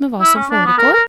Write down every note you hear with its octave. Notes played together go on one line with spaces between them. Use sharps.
E4
C#4
D4
B3
A#4
A#4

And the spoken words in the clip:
med hva som foregår,